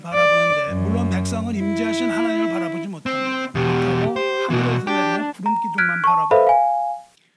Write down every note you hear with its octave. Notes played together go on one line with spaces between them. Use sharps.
D5
F#2
E4
C4
E2 B2 G4
C5
B2 E3 F#4
D4 G4
A#5
F6 F#6 G#6 B6 D7
A5 C#6
A4 B4 C5 E5 F5 B5
F5 G#5